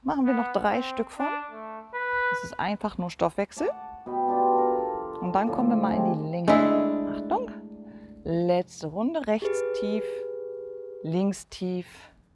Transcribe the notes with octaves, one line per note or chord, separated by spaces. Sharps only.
B3
C4
D4
A3
B4
F#5 A5 C#6 D6
B2 B4 G5
B3 D4 F4 G4
A4 A#4
A2 D3 F3
G#3 A3 C4 G4
G#3 A3 D4 E4
G4 G#4 B4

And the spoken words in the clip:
Machen wir noch drei Stück von. Es ist einfach nur Stoffwechsel. Und dann kommen wir mal in die Länge. Achtung. Letzte Runde. Rechts tief, links tief.